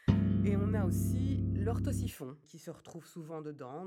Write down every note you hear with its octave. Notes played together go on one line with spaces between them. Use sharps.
C2 G2 F3 A3